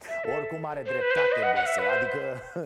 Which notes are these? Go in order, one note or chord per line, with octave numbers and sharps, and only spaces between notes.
E5
A4
C5
B4
C5
B4
D#5
F#5
F#5
E5
B4
C5